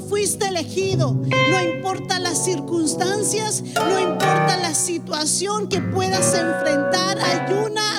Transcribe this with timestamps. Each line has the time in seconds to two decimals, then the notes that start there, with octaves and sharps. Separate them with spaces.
0.93 C3
1.33 C5
2.20 A#1 F#4 A4
2.80 E3
3.76 A2 D3 C4 A4 D#5 F5
4.20 F#2 A2 D#3 D4 G5
5.71 F2 G#2
6.13 A#2 D#3 G3 C#5
6.33 B3
7.22 B3 C4 E4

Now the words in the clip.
fuiste elegido. No importa las circunstancias, no importa la situación que puedas enfrentar, hay una